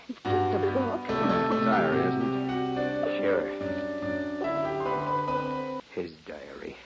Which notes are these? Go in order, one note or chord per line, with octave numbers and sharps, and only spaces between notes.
G2 F#4
B3
C3 A3 A4
A3 A4
C3 A3 A4
G4
C3 F#4
G4
G3
F#4 F#5
C4 D4 D5
G3
F#2 D4 D5
F#2 D4 D5
D3 E4 E5
G4 G5
C6
D3 B4 B5
B4 B5
C4 B4 B5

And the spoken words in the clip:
It's just a book. Yeah, diary, isn't it? Sure. His diary.